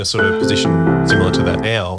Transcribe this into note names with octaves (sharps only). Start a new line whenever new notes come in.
A3 F#6
C3
E3
C2
A3 G6
C3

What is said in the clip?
a sort of position similar to that now.